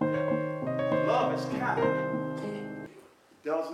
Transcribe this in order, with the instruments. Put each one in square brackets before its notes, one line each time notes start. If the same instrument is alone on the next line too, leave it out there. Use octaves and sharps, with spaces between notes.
[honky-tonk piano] D#3 [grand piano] C5
[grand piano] C#5
[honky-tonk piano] D#3 [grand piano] C5
[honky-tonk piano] C3 [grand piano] D#5
[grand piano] C#5
[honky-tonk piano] D#3 [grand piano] C5
[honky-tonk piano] C3
C2
[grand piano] A#4
[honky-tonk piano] D#3 [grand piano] C5
[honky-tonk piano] D#3
G#3